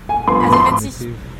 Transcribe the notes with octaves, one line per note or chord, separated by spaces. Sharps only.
G#5
G2 F3 B3 C6
B5
C6